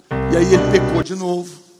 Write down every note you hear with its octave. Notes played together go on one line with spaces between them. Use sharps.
C2
B2 G3 D4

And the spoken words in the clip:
e aí ele pecou de novo,